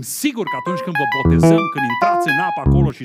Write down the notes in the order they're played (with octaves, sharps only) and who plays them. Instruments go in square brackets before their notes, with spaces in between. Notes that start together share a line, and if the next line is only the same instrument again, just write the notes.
[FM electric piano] B5
C5
G#5
B5
E2
E3
D6
G#5
B5
F4
G#5
C#2